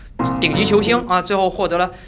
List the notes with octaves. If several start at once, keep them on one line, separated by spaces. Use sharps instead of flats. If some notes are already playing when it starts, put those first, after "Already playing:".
C2 A#2 F3 C6
G1 G2 D3 F#3
F3